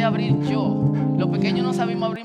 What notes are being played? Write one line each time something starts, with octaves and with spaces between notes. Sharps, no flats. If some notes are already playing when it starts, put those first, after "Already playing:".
Already playing: D3 G#3
F3
D3
C4
G#3
D3
C4
F3
G3
F4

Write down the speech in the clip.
a abrir yo. Los pequeños no sabemos abrir